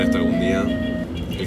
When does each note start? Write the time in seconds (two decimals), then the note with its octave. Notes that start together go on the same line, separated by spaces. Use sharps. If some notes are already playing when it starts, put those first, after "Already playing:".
Already playing: A#3 C4 D#5
0.31 E5
0.68 D#5